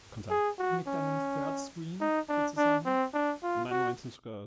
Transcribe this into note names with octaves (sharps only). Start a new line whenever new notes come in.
G#4
F#4
C#4
D#4
D4
D4
C4
D4
F4
F#4